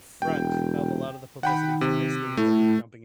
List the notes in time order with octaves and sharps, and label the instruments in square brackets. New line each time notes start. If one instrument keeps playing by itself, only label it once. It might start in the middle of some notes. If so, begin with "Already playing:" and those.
[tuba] E1 [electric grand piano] G5
[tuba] D#3 [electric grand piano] F#5 G5 B5
[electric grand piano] C3
[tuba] A2 [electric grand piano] A3